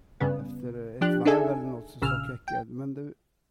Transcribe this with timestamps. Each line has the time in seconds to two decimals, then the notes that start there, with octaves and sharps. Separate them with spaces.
0.20 G2 C#3 B3
1.01 F3 D4 G4 F#6
1.25 D4 D#4 G#4 A4 E5 G#5
2.02 A#1 C#3 E6 F6
2.48 G5